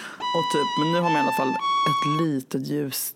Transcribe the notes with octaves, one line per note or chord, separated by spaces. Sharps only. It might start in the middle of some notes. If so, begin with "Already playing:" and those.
B5
A5
C#6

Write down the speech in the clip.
Och typ, men nu har man i alla fall ett litet ljus.